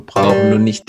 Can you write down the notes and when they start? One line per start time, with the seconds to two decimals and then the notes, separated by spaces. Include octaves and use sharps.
0.16 G3
0.23 D#3
0.29 G3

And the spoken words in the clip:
brauchen, nur nicht